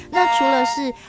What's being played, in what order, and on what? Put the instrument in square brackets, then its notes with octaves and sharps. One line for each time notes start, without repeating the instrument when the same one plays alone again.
[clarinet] F5 [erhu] A#5